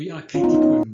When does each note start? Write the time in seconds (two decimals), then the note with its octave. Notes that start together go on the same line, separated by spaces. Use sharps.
0.34 C#4 F4
0.44 B3 D#4
0.54 D#4
0.62 C#4